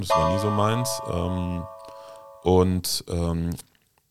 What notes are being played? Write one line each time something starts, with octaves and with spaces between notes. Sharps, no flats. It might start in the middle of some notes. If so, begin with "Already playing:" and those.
C#5 E5 A5 B5 C#6 D6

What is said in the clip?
Das war nie so meins. Ähm, und ähm,